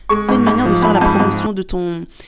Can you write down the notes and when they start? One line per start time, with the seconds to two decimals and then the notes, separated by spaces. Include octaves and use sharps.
0.09 G#3 C#6
0.29 G#2
0.47 G#2
0.65 F3
0.82 G#2 B5
0.95 A5
1.01 G#2 B5
1.20 G#2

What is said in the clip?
c'est une manière de faire la promotion de ton,